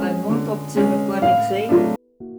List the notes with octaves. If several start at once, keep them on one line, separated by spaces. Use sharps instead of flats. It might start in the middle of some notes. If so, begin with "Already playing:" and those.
Already playing: G#3 C#4
D3
G#3 C#4
A2 F5
F#3 A3 D4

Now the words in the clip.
Den Hund habt ihr noch gar nicht gesehen.